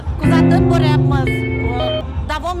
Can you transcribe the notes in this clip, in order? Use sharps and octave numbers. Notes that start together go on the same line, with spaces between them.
A#2 E3 C4 D4 F4
C#3 F#4
A4
D#5